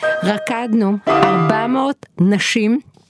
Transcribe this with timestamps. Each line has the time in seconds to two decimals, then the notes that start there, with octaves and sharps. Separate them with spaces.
0.03 D#5 G6
1.07 D3 E4 G4 F5 D6 D#6